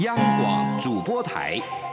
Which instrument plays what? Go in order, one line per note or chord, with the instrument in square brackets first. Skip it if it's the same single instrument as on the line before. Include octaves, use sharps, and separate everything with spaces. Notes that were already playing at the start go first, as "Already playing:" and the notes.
[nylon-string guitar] C#3 G#3